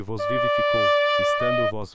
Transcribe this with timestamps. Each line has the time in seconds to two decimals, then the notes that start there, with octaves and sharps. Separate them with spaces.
0.20 D5
1.40 D#5